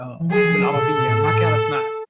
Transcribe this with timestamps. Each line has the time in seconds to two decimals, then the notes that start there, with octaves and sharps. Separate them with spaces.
0.20 E3
0.29 F#3 G#4
0.44 E3
0.52 F#3
0.63 A4
0.75 B2
0.98 B2
1.08 A2
1.16 G#2
1.26 A2